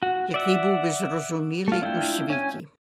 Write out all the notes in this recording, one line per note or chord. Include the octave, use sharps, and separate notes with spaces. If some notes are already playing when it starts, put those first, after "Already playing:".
F#4
D5 E5 F#5
A3 F4
D4 E4 F4 G5
C#4 G#5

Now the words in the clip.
який був би зрозумілий у світі.